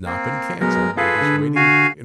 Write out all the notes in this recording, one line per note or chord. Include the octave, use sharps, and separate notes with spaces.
A#3 C4
F#3 G#3 B3 A#4
F4 G#4 A4 B4
D3
F#4 F5 G#5